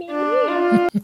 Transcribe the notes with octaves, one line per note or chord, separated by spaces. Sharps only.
D4
F4